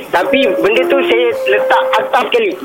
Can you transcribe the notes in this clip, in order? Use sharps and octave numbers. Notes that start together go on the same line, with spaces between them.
C#5
F4
C5